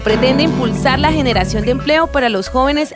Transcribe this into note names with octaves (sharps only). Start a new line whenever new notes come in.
D2 B2 F#3 G3 A3 A#3